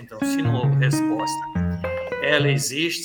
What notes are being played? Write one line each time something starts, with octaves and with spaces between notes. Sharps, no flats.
C#4
A#2
C#3
D#4
A#5
F2
C5
B4
C#3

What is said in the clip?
Então, se não houve resposta, ela existe.